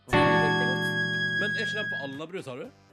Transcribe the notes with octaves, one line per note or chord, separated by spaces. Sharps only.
A#2 E3 G#3 D4 F#4 G#6